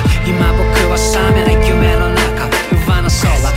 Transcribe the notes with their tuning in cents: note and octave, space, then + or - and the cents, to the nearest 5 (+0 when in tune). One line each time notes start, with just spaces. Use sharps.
A3 -15